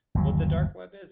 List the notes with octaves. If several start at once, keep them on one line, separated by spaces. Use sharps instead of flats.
G1 D#2 F#3